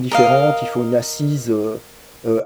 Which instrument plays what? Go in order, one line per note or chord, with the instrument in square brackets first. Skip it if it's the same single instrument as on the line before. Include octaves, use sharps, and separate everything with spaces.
[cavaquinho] A#4 D#5 F5